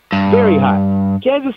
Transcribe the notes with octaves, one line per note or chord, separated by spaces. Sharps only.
G2